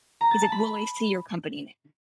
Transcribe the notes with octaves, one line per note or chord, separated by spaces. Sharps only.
A#5
A6
A5
B5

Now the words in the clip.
He's like, Will I see your company name?